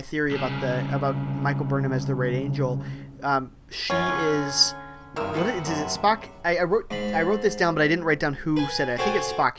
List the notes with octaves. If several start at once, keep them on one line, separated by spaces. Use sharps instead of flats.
C2 C#3
F#2 C#4 F4
D3 B4
G2 C3 D#3 A#4 E5
D#3 A3 B3 C5 F#5
F#2 C3 E5
G#2 B5
B4 G#5
C4 F#4 A4 C#5 G#5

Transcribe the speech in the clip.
theory about the about Michael Burnham as the Red Angel. Um, she is. What is is it? Spock. I, I wrote I wrote this down, but I didn't write down who said it. I think it's Spock.